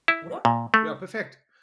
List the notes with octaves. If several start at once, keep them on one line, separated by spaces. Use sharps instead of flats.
E4
A#2
A3